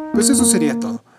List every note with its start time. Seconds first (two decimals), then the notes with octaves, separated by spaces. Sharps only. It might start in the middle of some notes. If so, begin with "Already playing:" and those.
Already playing: D#4
0.14 A#3
0.39 A#3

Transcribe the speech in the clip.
pues eso sería todo.